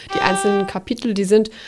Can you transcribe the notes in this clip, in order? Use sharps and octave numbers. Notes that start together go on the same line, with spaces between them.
G4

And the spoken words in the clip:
die einzelnen Kapitel, die sind